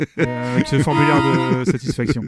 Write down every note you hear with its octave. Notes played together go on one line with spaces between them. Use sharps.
D#4
E4 D#5 F5 A#5 B5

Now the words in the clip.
Euh, avec ce formulaire de satisfaction.